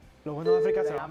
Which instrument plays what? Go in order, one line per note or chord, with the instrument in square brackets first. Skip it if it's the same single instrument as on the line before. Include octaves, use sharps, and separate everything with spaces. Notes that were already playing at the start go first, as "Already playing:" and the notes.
[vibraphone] A4